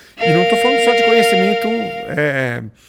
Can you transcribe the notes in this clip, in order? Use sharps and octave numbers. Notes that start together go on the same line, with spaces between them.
A#4 F5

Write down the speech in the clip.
E não estou falando só de conhecimento. É,